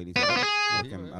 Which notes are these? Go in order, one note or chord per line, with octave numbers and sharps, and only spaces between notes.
B3
D5
F4
B3
G#4